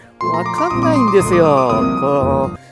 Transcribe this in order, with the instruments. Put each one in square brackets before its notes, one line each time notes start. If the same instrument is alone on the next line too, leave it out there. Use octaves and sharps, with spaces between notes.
[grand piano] A#2 F3 A3 [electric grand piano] C6
[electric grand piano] A#5
D6
D6
[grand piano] A#1 A#2 G3 C4 [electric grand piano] D#6
[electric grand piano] D6
C6
D6
[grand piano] C2 A#2 A3 [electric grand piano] D#6
[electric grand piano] D6
D#6
D6
[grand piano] C2 C3 F3 A#3 [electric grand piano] D#6
[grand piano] G1 G2 F3 A#3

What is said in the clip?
う。わかんないんですよ。この、